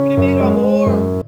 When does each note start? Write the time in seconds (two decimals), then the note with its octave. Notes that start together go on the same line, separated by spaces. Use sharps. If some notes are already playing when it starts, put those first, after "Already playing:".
Already playing: C#3 C#4
0.17 F#2
0.40 G#3
0.64 G#3
0.86 F#2